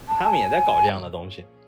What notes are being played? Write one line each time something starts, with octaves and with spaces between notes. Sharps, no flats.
A5
A5
G#5